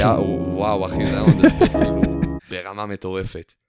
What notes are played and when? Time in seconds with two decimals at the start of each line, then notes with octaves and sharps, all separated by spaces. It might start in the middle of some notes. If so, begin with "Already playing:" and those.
Already playing: C#5
0.10 F2 C#3 E3
0.92 C2 C3 D#3
1.74 C#2 C#3 E3 D#5